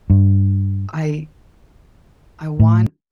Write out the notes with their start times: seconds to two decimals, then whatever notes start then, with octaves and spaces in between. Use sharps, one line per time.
0.10 G2
2.60 A2